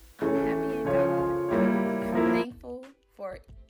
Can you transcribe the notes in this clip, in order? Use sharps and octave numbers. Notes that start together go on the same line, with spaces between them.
E3 A3 C#4
C#3 F3 C#4 F4 C#5
G3 A#3 E4 G4 C#5
F3 A#3 E4